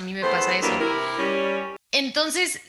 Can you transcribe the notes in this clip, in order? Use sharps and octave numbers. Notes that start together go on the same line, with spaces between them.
E2 A3 B3 C5
D#3 E3 F#3 G3 A#3 D4
C3 E4 G4 A#4
G3 C#4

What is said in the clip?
mí me pasa eso. Entonces,